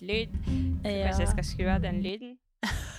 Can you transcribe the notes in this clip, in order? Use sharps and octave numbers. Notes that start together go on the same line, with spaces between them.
F#3
D#4
F2
F#3
C#2
E1
D3
A1
G3
E3
G3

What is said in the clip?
lyd. Så Ja. kanskje jeg skal skru av den lyden.